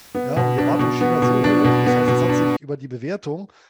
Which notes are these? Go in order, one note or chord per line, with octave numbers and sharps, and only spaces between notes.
B3
B2
D4
B2
B3
B2
D4
B2
B3
B2
D4